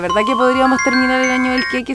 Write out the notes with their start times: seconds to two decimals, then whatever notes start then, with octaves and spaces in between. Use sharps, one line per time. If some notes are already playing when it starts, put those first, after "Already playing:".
0.10 C6
0.29 C#6
0.40 F6
0.65 G#6
0.79 C7
0.93 G6
1.24 C#7
1.58 A#6